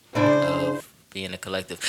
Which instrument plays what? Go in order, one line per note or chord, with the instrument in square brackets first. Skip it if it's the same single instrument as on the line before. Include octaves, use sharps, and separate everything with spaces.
[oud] C#3 D4 E4 [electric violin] C5